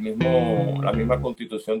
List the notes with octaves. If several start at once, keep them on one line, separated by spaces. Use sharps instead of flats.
F2 E3
C#3
C#2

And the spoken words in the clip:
mismo, la misma constitución